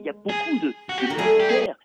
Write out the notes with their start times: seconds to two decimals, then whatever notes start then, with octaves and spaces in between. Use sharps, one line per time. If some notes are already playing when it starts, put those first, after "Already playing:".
Already playing: G#3
0.29 G#4
0.89 F#4
0.98 G4
1.07 F#4
1.10 A#3
1.18 G3 A3 G#4
1.40 G4
1.49 G#4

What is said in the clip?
y a beaucoup de, militaires,